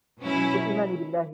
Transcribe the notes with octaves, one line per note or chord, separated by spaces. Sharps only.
B2 F#3 C#4 E4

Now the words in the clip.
في الإيمان بالله